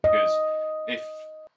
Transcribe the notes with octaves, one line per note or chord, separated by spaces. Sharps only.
D#5